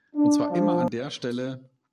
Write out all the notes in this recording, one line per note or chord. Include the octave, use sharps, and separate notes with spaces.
D4
F3